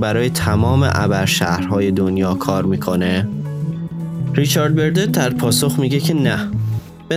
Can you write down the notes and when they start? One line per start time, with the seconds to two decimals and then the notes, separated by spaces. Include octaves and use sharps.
0.12 E3
0.41 F#2
0.70 C#3
1.00 E3
1.29 F#3
1.58 C#4
1.87 F#3
2.16 C#4
2.45 D3
2.74 G#3
3.03 G#3
3.32 D3
3.61 E3
3.91 E3
4.20 C3
4.49 E3
4.78 D#3
5.08 B3
5.36 D#3
5.66 D#3
5.95 E3
6.23 G#3
6.53 A2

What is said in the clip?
برای تمام ابر شهرهای دنیا کار می‌کنه؟ ریچارد بردت در پاسخ میگه که نه به